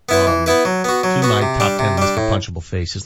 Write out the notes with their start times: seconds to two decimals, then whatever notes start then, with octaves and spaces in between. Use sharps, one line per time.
0.09 B3 E4 B4
0.27 E3
0.46 B3 E4 B4
0.65 F#3
0.84 B3 F#4
1.04 F#3
1.22 B3 F#4
1.42 C3
1.60 G3 D4
1.79 C3
1.98 G3 D4
2.17 A2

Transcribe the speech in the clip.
um, to my top 10 list of punchable faces.